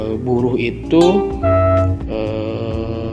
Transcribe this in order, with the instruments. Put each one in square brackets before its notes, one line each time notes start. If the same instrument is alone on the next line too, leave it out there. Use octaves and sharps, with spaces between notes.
[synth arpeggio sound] G4
[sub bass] F#2 [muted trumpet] E5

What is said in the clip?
buruh itu e,